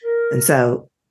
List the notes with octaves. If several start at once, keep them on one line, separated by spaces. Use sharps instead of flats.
A#4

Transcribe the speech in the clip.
And so